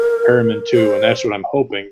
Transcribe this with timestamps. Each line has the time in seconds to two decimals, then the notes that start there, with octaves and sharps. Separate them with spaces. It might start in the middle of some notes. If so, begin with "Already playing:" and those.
Already playing: A#4
0.74 C5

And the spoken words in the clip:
Perriman too, and that's what I'm hoping.